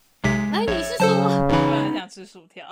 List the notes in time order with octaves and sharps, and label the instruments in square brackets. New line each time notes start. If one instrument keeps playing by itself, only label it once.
[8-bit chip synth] B1 C3 B6 [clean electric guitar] G#3
[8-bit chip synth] A#1 [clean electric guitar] C#5 E5
[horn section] C#3 [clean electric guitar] F#3 [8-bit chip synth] A4 C5 A5
[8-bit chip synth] A1 E3 [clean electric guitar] B3 D#4 B5